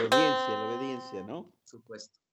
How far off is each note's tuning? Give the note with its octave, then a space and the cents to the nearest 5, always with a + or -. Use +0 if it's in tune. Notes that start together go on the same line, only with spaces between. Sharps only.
C4 -20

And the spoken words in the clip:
obediencia, la obediencia, ¿no? Supuesto.